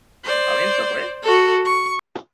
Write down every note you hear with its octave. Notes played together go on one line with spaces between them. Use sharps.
C5 D5
F#4 A4
C#6